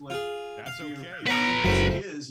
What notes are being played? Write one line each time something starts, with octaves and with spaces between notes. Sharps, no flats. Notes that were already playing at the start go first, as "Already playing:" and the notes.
F4 G#4
F5
B3 B4 C#5 A#5 D6
F#1 C#2 F#2 F#3 A3 C5